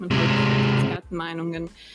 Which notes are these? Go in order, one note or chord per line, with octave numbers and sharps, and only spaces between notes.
C3 G#3